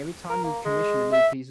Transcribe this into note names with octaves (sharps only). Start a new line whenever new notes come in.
A#4
A#3
G#3
E5